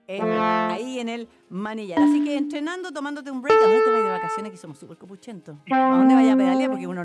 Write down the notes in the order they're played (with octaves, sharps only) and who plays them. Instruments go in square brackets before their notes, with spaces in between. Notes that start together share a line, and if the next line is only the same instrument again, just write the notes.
[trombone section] F3 A3
[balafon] D4
[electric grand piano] A4
[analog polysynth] C4